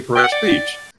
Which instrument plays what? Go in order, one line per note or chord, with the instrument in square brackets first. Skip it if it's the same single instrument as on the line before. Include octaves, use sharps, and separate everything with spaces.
[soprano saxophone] G5
F#5
D5